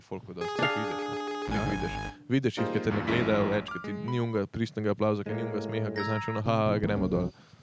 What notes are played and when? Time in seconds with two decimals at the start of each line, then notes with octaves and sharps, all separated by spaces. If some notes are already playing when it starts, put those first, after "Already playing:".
0.41 G#4
0.59 D4 F5
1.48 G#1 G#5
2.57 G3 A#3 D#4 F4 G#4 C5
2.90 E2 G2 A#2
3.07 A1 F#2 G#3 E4 B6
3.68 D6 F6
3.84 G#3
4.08 B5
5.26 A2 G#3 A#3
5.96 A#5 E6 G#6 A#6
6.46 C3
6.66 B2 E3
6.83 A1 D#3 E3 B3
6.96 F#1 C2 A#3 C#4
7.11 A#1 G2 C3 F#3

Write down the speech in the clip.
folko dosti. Vse jih vidiš. Ne? Vse Ja, ja. vidiš. Vidiš jih, ki te ne gledajo več, ki ti ni unga pristnega aplauza, ki ni unga smeha, ki je samo še no, ha, gremo dol.